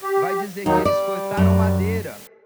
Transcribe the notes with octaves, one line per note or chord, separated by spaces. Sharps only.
G4
D#2 D#3 F#3 D#4
G3 D5
F#2